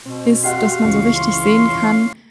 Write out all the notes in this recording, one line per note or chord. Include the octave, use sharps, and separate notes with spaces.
B2 C4
F#4 G4 D#5 F5 F#5 C6 F#6
C#2 E3 C#4 C#6
C6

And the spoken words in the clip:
ist, dass man so richtig sehen kann,